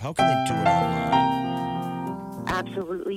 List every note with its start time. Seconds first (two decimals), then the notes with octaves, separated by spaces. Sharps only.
0.19 C3 E5 G5
0.50 E3
0.66 F5 A5
0.81 A#3
1.12 C3 G5 A#5
1.44 F3
1.75 F3
2.06 G3
2.38 A#2